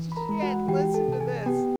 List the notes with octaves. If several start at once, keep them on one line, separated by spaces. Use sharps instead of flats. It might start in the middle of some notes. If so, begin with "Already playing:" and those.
Already playing: E3
B5
A#4 A#5
G#3
F#4 F#5
E3 G4 G5
A4 A5
C3 A5
G#4 G#5
B3 G4 G5